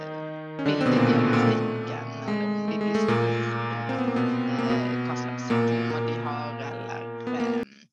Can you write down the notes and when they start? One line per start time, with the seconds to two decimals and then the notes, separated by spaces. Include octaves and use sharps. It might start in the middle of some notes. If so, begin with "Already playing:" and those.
Already playing: D#3 D#4
0.59 C#4
0.66 D3 D4
0.81 C4
0.86 B2 B3
0.96 A#2 A#3
1.06 A3
1.33 A#2 A#3
1.47 A3
2.28 G#3
2.68 A3
2.81 G#3
2.95 A3
3.08 A#2 A#3
3.89 C4
3.98 B3
4.08 A#3
4.16 B2 B3
4.58 A#3
4.70 B2 B3
5.50 A#2 A#3
5.90 A#2 A#3
7.27 B3
7.40 A#3